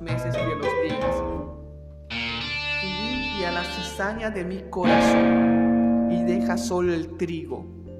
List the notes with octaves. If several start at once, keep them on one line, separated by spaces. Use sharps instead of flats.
B2
C#5 D#5
G4 B4
C4
E2
A#2
D4
A#3 E4 C5 D5 D#5 G#5